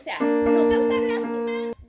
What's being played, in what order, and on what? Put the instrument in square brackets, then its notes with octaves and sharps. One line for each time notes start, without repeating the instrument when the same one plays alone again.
[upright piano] A#3 D4
A#3 D4
A#3